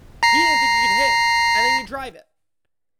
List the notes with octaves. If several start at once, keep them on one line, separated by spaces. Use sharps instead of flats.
A#5 C7